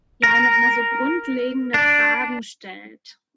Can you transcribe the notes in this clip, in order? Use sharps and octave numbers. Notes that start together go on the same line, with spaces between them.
A#4
D4